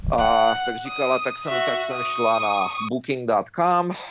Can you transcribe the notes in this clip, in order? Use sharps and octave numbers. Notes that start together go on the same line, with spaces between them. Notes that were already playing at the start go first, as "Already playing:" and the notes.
F#5
D#6
F#4 E5
C#6 D#6